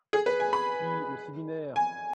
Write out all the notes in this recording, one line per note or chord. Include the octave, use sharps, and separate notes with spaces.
G#4
B4
G#5
B5
G#5